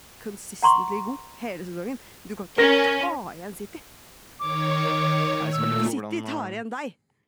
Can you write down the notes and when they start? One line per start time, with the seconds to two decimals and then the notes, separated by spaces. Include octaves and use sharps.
0.63 F#5 A#5 C6 C#6
2.58 C#4 A#4 A#6
4.40 D#3 C#5 D6
5.52 A#2 A3 E6